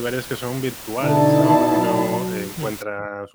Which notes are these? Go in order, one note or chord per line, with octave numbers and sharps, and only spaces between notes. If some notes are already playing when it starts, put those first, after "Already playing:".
B2 D3 D#4 E4 D5 A5
F#3